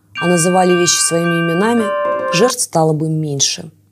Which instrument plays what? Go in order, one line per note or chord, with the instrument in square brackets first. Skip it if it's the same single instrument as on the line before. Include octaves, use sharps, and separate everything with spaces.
[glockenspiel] D6 G6 D7 F7
D6 G6 D7 F7
D6 G6 D7 F7
[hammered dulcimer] D5 [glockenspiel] C6 F6 A6
[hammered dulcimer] C5
D5
C5
[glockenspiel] C6 F6 A6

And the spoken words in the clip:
а называли вещи своими именами, жертв стало бы меньше.